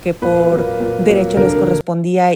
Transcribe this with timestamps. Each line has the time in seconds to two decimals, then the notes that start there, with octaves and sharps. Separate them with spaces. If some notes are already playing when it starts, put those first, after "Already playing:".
0.22 A#2 B4
0.51 F#3 A#3
0.80 A#2
1.09 F#3 A#3
1.37 D3 A#4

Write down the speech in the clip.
que por derecho les correspondía